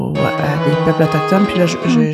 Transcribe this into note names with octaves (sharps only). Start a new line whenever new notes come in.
D#3 C#5
D#3
E3
B4
D#3
D#3 G#4
B2
A2
B2
A3